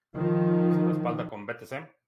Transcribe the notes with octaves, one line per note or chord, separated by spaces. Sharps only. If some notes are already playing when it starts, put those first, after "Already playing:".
D#3 F3